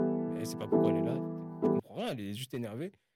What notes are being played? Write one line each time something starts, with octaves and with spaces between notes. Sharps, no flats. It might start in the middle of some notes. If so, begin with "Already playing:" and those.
Already playing: E3 G3 B3 E4 A4
E3 G3 B3 E4 A4
E3 G3 B3 E4 A4